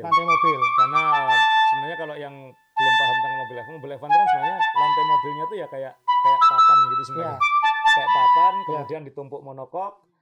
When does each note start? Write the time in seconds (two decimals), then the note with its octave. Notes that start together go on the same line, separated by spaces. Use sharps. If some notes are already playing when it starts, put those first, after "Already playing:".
0.11 C#6
0.28 D6
0.44 C#6
0.61 D6
0.78 E6
0.95 D6
1.11 A5
1.27 A5
2.77 A5
4.09 G#5
4.26 F#5
4.42 A5
4.59 A5
4.75 B5
6.08 B5
6.24 B5
6.41 E6
6.58 E6
7.41 D6
7.63 A5
7.85 A5
8.07 B5